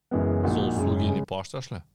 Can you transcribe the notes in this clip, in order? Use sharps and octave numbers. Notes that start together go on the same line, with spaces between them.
F#1 F#2 E3 G#3 B3
A#1 A#2 G#3 D#4 F#4
F#1 F#2 C#3 G#3
C#3 G#3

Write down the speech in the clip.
за услуги, не плащаш ли?